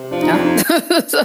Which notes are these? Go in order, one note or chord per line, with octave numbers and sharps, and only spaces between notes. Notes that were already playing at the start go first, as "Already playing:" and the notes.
Already playing: C3
F3 D4
D#4
F2 D4
D#4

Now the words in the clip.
Ja,